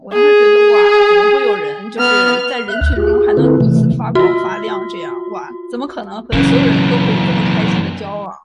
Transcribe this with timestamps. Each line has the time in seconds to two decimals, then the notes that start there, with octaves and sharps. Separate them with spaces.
0.13 G#4
1.99 B3 F6
2.68 E5 F#6
2.81 D2 F#6
2.97 F4 G4 G#4
3.37 D3 C4 E4 A4 B4
3.61 C3 E3 A3
4.15 F4 F#4
6.33 F#2 C#3 E3